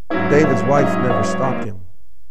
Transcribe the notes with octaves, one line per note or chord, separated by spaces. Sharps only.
G#2 F#3 C#4 E4 C#5
C#5
G#2 F#3 C#4 E4 D#5
C#5
A#2 A#3 D#4